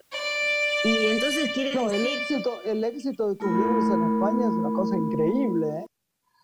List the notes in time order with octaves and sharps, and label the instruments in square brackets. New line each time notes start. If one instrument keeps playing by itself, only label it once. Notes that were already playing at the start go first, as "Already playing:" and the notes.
[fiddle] D5
D5
[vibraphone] A3 E4 F4 A#4 B5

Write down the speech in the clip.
Y entonces quiere decir... El éxito, el éxito de tus libros en España es una cosa increíble, ¿eh?